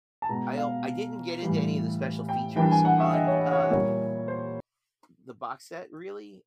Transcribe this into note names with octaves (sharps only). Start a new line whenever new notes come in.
A5
B2 G#3 B3 A#5
F5
A2 E3 G3
G5
E3 G3 A#3 D4 G5
G#5
F#5
E5
D#5
C#5
D5
C#5
A#2 G3 A#3 C#5
C5